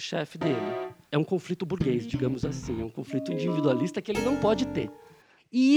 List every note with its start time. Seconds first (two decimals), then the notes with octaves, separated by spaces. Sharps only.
0.41 F3 D#4 E4 F#4
1.80 D2 D3 F3 G3
1.99 A#3
2.13 D2 B2 C#4 D4
2.43 F1 C3 E3
2.62 E1 D2
3.07 C#4 D#5
3.30 B3 G#4 C5
3.47 D4 E4 D#5 B5
4.15 F#1 C4 D4 A4 A#4 G#5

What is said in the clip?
chefe dele. É um conflito burguês, digamos assim, é um conflito individualista que ele não pode ter. E